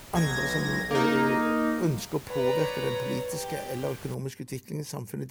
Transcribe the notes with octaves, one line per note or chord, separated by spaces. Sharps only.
B1 G#6 A#6
A#3 D#4
B4 C#5 D5 A#5
G4